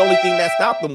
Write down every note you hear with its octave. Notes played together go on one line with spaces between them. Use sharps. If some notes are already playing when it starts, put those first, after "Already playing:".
Already playing: E5 G5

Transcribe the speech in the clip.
only thing that stopped them